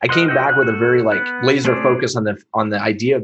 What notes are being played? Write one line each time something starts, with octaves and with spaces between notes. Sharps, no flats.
A#4 D#5 F#5 C6
F#4 D#5 E5 F#5 G5
F#6
F#4 A4
B3 F#6
A3 C4 C#4 G#4 D5